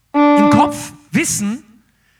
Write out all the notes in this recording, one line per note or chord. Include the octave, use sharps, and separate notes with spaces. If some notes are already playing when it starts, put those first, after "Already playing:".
D4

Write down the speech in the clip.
im Kopf wissen,